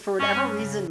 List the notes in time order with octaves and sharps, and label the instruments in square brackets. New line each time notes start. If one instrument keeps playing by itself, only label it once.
[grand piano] G2 [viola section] C#4
[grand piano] C#4
C#3